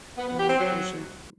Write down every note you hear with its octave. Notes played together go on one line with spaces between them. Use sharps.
B3
B3
G4
C4
F#3